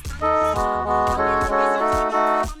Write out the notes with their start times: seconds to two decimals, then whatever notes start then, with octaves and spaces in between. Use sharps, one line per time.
0.21 D#4 A4 D#5
0.53 G#3 B3 F#4
0.84 G#3 B3 F#4
1.16 G#3 C#4 F#4 A4 C#5
1.48 G#3 C#4 F#4 A4 C#5
1.80 A3 D#4 F#4 A4
2.12 A3 D#4 F#4 A4